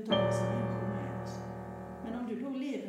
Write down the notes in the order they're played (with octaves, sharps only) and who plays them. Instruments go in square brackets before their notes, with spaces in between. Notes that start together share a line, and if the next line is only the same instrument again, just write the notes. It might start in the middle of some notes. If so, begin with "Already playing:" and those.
[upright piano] D#1 F#3 D5 G7